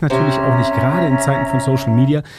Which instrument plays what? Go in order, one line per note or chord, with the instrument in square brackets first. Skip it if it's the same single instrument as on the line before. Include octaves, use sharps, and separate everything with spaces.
[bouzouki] C3 C5 [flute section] C#4 E5 A#5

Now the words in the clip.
natürlich auch nicht, gerade in Zeiten von Social Media